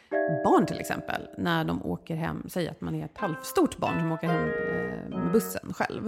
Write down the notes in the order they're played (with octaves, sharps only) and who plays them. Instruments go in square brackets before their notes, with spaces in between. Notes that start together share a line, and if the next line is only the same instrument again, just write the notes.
[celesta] D#4 G4 D5 E5 F5 G#6
[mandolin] C4 G6
B4 E5 A5
[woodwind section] G#3 A#4 [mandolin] C5 D#5 F5
[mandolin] G#5
[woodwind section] F#2 F#3 [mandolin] D#5